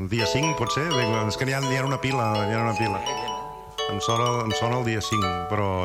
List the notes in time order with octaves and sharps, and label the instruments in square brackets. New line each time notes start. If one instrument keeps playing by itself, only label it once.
[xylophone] G#4 B4 E5 A5
B5
D6
G#4 B4 E5 B5
A5
B5
G#4 B4 E5 B5
B5
G#5
G#5
G#4 B4 E5 A5
G#5
G#5
A5
A4 D5 F#5 B5
A5
B5
A4 D5 F#5 C#6
D6
C#6
D6
B5
A4 D5 F#5
C#6
D6
A4 D5 F#5 E6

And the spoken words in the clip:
El dia 5, pot ser? És que n'hi ha, n'hi ha una pila, n'hi ha una pila. Em sona, em sona el dia 5, però